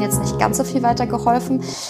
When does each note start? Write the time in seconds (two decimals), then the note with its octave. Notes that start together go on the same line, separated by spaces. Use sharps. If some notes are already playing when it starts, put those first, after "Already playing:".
Already playing: C3 G#4
0.13 C#2
0.32 G#3
0.51 F3
0.70 C3
0.89 C#2
1.08 G#3
1.27 F3
1.47 C3